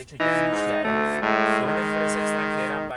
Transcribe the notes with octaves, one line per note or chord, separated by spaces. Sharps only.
E3 D#4
G#2
D2 A3
A2 G#3
D#3